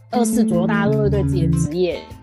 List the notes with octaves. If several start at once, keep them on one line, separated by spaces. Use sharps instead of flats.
A3
A3
E3
A3
C#3
D#2
C#3
E3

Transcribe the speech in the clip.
二四左右，大家都会对自己的职业